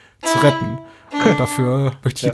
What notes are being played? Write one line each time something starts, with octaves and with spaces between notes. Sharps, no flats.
E4
D4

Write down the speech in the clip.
zu retten. Und dafür möchte ich ja.